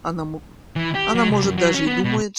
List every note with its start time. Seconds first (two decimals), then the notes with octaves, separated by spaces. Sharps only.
0.76 E3
0.95 G4
1.15 F#3
1.30 C2
1.44 F#2
1.58 F#3
1.74 C#4
1.87 B3
2.04 B2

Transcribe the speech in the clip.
она, она может даже и думает,